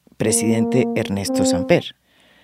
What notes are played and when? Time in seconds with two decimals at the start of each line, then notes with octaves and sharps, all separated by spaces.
0.23 A#3
1.27 C4